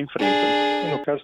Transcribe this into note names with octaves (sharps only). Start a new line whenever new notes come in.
D4 G#4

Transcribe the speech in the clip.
enfrenta. E no caso